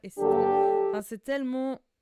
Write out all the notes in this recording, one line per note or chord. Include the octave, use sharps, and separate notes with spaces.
G2 D3 F#3 A#3 D4 G4 A4